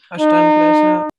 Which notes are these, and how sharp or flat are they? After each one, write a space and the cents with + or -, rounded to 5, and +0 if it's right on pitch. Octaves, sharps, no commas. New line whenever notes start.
D#4 -35